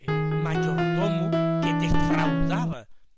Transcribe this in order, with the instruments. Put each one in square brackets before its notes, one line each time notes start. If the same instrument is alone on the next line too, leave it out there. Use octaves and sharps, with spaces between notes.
[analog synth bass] D#3 [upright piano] G#4
[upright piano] G#4
[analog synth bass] E3 [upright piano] F#4
[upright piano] F4
E4
E4
D4
D4
D#4
D4
C#4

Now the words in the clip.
mayordomo que defraudaba